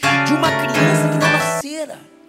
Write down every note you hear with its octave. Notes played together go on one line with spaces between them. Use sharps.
C#3 F#4 D5 F5 G#5 A5
A3 A#4
D#3 E3 G3 G#3 D4
B4 C#5 D5 F#5 G5 A5
E5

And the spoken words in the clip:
de uma criança que não nascera.